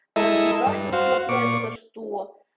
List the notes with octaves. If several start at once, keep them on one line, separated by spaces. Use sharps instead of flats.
G#3 E4 A4 D#5 E5 A#5
G2
F#4 C5 F5
A#2 C#6 D6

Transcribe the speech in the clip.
продвигать, несмотря ни на что,